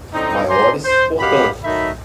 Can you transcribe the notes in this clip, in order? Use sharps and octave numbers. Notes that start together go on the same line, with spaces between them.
A2 D3 C4 D#4
C5 D5 G#5 A#5 C6
C5
F#2 G4 D#5 F5 F#5 B5
D#3 F#3 A3 D#4 E5 B5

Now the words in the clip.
maiores. Portanto,